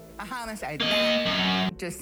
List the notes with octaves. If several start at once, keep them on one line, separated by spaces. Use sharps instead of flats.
A#3 D#5
F#2